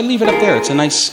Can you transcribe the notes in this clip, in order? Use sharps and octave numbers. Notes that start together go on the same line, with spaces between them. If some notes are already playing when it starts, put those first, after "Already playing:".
F4 G#4 A#4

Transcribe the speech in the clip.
leave it up there. It's a nice